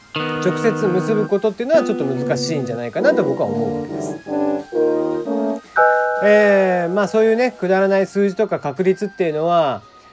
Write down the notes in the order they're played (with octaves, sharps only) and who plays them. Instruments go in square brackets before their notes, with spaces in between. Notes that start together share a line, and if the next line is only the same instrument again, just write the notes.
[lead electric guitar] D#3 B3
[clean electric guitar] B3 [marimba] F4 G5 D#6
[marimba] C#3 A#3 B4
[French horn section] F#3 G3 A#3 D4 E4 B4
D3 A#3
F#2 A2 D3 E3 G3 D#4
G2 D3 G3 C#4 D4
D#2 D#3 F4 A#4
A3 A#3 C#4
[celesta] B4 D#5 G#5 E6 F#6 G6